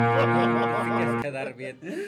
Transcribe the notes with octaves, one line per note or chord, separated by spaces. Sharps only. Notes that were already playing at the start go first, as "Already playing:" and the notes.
Already playing: A#2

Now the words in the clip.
pues si quieres quedar bien.